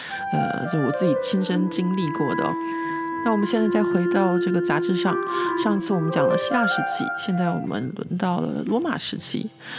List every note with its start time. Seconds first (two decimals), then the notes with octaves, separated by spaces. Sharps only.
0.11 G5
0.38 F5
0.65 D5
0.93 C5
1.14 B4
1.35 D4
1.55 E4
1.76 E4
3.41 F4
5.06 G4
5.27 F4
5.47 E4
5.68 E4
5.89 G4
6.10 C5
6.30 D5
6.51 F5
6.71 G5
6.92 F5
7.34 F5